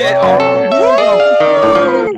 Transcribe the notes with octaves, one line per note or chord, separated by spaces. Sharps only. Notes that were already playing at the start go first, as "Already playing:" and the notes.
F#2
A4
E5
G#4
F5
D#3
A2
F3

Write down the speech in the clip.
Yeah. Oh, here we.